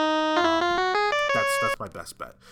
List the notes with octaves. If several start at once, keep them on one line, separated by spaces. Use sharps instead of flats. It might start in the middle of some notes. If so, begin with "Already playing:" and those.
Already playing: D#4
F4
E4
F4
F#4
G#4
D5
C#5